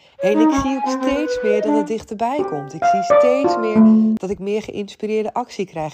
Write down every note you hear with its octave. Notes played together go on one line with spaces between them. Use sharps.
C#5
D#4
C#4
G#5
C4
C4
B4
B4
D#5
D4
G4
F5
D5
F4
A3